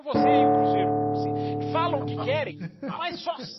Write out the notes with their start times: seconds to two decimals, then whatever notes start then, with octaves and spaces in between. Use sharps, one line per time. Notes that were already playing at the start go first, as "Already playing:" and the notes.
0.14 A2 D3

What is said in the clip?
você e o Cruzeiro, Bruno. Assim. Falam o que querem, mas só,